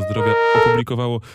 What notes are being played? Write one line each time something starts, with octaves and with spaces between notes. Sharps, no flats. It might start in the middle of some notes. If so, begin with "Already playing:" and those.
Already playing: D#5
A#4
A4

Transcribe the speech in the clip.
Zdrowia opublikowało